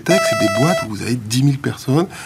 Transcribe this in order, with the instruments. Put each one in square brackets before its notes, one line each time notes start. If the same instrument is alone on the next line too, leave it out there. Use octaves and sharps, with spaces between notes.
[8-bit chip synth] E5